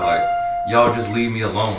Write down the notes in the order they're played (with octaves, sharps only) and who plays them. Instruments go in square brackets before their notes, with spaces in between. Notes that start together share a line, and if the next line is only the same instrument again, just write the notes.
[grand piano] F5